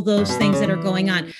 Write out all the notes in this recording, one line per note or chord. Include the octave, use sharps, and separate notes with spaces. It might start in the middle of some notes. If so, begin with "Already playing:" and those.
G2
B2
D3
C#3
E3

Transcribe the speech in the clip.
those things that are going on.